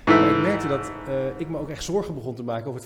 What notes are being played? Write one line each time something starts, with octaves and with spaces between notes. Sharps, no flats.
G#2 E3 A3 E4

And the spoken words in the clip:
Maar ik merkte dat eh, ik me ook echt zorgen begon te maken over het